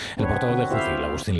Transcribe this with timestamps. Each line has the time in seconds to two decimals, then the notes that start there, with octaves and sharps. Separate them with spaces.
0.17 B3 C4 D4 B4 C#5
0.49 D3 C4 F#4
0.70 E4 F4 G4 C5 E5 F5